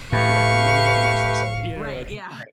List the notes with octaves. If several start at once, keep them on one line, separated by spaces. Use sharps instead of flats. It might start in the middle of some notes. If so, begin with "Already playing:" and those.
A2 A3 G4 B4 F5 C#6